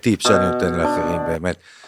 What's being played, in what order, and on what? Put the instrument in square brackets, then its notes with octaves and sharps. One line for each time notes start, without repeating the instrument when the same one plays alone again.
[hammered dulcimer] B2
D4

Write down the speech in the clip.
טיפ שאני נותן לאחרים, באמת.